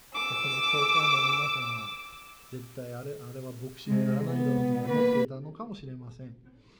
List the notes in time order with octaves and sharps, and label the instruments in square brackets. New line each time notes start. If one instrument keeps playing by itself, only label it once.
[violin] D6 E6
[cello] C3 G#3
B3
A#3 B4